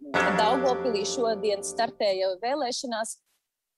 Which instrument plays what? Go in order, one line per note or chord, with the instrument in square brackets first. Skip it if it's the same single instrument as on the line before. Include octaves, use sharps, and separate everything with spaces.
[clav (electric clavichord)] F2 F#3 C#4 [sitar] A#3 D4 G4